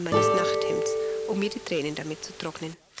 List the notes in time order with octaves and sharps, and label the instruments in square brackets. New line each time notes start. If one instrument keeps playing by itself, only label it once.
[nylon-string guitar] G4 A4 D5